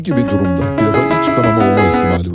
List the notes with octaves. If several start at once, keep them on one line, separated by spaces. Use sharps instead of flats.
C#4
C#4
C#4
C#3
E4
G#4
E4
E4
E4
B3
G#4
B3